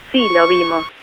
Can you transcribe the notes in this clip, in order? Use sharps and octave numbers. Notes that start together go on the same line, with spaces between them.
C#6